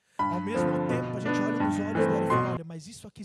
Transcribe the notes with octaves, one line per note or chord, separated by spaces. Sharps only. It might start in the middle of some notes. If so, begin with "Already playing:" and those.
G2 B5
D3 F3 C4
B2
B3 D4
G2
E3 A3 C4
B2 C6